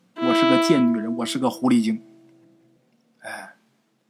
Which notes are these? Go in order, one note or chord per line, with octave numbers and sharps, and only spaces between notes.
E4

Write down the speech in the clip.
我是个贱女人，我是个狐狸精。”哎，